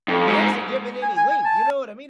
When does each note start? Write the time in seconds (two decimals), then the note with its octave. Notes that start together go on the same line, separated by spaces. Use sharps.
0.08 F2
0.28 G#2
1.03 G#5
1.17 G#5
1.30 G#5
1.45 A5